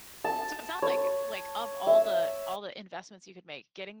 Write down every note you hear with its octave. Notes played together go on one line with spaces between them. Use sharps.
A5
C#5
E5